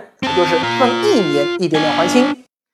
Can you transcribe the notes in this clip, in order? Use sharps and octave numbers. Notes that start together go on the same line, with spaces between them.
C4 A5
F4 A#5
D4 G#5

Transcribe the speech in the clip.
也就是分一年一点点还清。